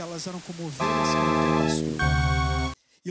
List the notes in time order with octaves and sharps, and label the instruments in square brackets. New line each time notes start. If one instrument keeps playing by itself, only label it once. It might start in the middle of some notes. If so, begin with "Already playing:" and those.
[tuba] D#2 [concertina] C5 D6 D#6 [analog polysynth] E5 G#5 A5
[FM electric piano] D2 G6 [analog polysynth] C3 C#6 [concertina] F#5